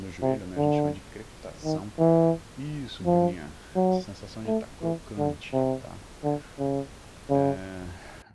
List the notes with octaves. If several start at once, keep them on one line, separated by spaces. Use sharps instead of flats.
C3
D3
D#3
E3
F3
F#3
A3
E3
D3
C3
D3
C#3
C#3